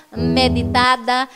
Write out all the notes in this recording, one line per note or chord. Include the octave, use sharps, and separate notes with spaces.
E2
G2